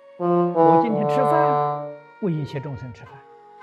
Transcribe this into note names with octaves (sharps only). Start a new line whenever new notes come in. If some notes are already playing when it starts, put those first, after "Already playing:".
F3
E3
D3